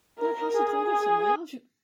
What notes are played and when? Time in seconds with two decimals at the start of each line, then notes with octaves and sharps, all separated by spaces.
0.19 A#4
0.58 G#4